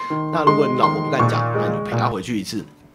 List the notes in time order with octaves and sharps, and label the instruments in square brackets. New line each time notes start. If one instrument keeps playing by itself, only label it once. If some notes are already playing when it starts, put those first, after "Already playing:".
Already playing: [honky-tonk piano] C6
[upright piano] D#3
[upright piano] G#3 [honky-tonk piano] C6
[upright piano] D#3 [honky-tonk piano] C6
[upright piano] A#2 [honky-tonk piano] C#6
[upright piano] G#3
A#2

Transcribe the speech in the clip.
那如果你老婆不敢讲，那你就陪他回去一次。